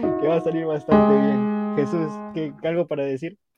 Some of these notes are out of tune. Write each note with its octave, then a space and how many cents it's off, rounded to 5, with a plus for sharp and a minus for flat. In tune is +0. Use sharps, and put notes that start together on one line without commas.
D#4 +40 F#4 -40
G#3 +15 G4 +25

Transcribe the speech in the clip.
que va a salir bastante bien. Jesús, ¿qué, ¿algo para decir?